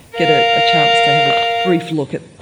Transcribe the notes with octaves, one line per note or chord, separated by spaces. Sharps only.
A#4 F5